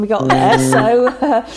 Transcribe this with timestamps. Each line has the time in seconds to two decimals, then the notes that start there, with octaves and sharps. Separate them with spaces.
0.20 C3
0.52 C3